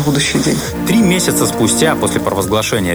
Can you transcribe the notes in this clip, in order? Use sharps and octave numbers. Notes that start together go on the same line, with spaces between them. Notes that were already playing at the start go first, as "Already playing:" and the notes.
F3 A#3 D4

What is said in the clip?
будущий день. Три месяца спустя после провозглашения